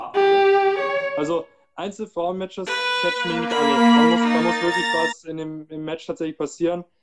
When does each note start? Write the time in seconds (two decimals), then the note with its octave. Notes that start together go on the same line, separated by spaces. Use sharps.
0.15 G4
0.79 C#5
2.67 B4
3.15 A#3
3.50 B5
4.23 D#4 A6
4.72 A#5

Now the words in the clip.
Ah, okay. Also Einzelfrauenmatches catchen mich nicht alle. Da muss, da muss wirklich was in dem im Match tatsächlich passieren.